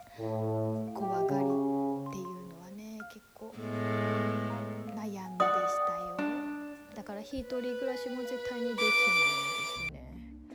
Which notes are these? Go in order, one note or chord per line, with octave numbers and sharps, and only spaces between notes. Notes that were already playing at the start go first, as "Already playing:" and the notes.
A2
G4
C#3
A2 G#3 B3
D5 F#5 D#6
D4
B4
D6